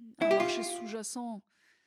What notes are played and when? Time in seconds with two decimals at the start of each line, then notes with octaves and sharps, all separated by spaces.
0.22 E4
0.31 G4
0.40 F4